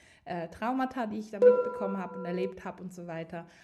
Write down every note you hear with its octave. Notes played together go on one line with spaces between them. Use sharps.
B4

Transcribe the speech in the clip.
äh, Traumata, die ich da mitbekommen habe und erlebt habe und so weiter.